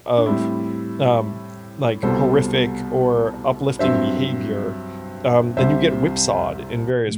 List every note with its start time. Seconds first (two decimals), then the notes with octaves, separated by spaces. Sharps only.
0.17 D4
0.26 A2 G3 C4 E4
2.03 C2 B2 G3 B3 A4 C5
3.79 G2 F#3 C4 C5 E5
5.57 C2 C3 G3 C5 E5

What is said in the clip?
of um, like horrific or uplifting behavior um, then you get whipsawed in various